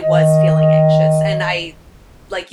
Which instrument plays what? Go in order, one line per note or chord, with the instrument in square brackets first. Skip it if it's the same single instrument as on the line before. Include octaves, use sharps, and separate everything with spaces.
[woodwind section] D#3 D#5